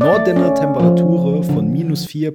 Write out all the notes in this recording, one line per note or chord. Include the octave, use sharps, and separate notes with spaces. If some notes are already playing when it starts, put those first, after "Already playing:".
D5
A3
C#4
F3
D3